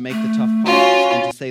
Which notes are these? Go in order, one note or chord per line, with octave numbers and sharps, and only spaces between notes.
A3
C#4 F4 F#4